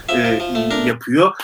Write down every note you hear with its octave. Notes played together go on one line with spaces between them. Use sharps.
F3 E5
F3
F3
A3
D4 A#4